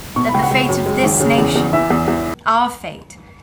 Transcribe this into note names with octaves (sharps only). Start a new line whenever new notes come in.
B2 C#6
B5
C#2
F#5
C#2
F#2
G#3
G#1
C#3
E2
E2
E3 E5
E2
E2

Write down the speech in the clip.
that the fate of this nation, our fate,